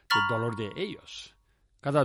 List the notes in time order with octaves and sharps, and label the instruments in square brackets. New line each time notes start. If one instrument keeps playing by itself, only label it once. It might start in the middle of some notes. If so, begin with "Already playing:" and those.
[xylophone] A#5 B5 C#6 F6 A6 B6